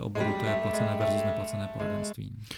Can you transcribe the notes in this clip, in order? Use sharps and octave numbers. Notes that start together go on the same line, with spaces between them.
G#3
G3
A3
G#3
A3
G#3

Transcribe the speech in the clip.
oboru, to je placené versus neplacené poradenství.